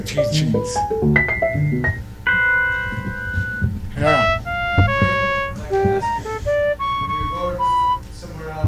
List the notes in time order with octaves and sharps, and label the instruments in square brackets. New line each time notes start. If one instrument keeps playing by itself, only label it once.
[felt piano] D5
D#3
B4
G#5
A4
D2
B6
C7
E5
D3
B2
A#6
[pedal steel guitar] B4 C5
[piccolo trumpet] E5
F5
C#5
[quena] G4
A#5
A4
D5
C#6
C#6
B5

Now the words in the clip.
teachings. Yeah. Fred, I'd like to ask you, when you go